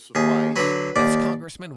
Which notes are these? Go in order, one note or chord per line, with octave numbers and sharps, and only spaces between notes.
D#2 G#4
D3 F#3 B4
D#2 D5